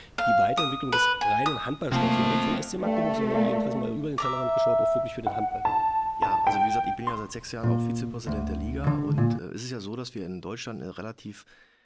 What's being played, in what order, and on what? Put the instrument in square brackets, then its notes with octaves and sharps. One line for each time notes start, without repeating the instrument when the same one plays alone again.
[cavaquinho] F5
D#6
B4
G#5
D#6
[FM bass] C3 [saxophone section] F3 [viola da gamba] A3 A#3 [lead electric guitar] C4 A5
[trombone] G2 [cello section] A3
[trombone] A#2
[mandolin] E5 A#5 D6
[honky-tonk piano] F#5
A5
A5
G5
[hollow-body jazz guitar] C6
A#2
D2
D3
A#2